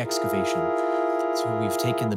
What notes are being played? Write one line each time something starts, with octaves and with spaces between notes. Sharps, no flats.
E4 F4 G#4 A#4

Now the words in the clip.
excavation. So we've taken the